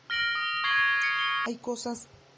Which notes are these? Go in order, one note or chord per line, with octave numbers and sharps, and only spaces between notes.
F6 A#6 D7 F#7 G7
D#6
C#6 G#6 C7 F#7
C#7
C#7 G7